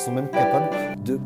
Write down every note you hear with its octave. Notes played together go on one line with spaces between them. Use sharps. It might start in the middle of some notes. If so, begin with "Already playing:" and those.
Already playing: G4 C5 F#5
E4 G4 B4 D5
D4 A4 D5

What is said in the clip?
sont même capables de